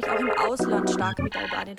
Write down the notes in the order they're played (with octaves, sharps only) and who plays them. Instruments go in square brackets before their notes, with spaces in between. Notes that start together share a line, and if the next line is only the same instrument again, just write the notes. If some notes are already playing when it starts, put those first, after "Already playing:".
[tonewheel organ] G#4 A4 C5 D#5 F5
F#3 B3 D#4 E4 F#4 G4
A2 G#6
F2 C3 C#4 D5
G#5 A#5 C6 F#6